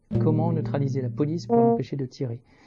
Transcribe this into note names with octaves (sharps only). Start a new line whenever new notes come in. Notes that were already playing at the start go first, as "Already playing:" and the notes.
A#2 G3 A3
A#3